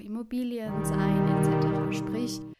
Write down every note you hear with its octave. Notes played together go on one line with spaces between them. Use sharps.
B1 D#3 G3